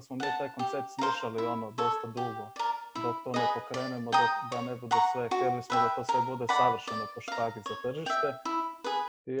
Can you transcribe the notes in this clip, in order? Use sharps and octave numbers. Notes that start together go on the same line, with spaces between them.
F#5 A5
G4
C5 F5 A#5
E4
A4 C#5
G4
A#4 D5
E4
G#4 B4 D#5
D5
G5 A#5 D#6
C#5
F#5 A#5 C#6
F#4
B4 E5 G5
A#4
D5 F#5 B5
D5
F5 A#5
C#5
E5 G5
E4
G#4 B4